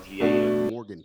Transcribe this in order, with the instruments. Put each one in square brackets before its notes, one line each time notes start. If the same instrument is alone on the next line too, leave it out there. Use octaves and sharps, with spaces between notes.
[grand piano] B2 A3 D4 F#4